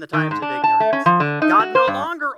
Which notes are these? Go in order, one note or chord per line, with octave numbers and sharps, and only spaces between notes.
D#3
G#2
D4
A5
A3
C#4
F3
D3
D#4
F#4
C5
G2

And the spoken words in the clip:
the times of ignorance. God no longer